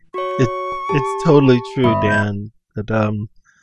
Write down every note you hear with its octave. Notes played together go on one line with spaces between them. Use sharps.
F#4 C#5 C#6
G4 A5
G1 E5 B5 C#6 D#6
G6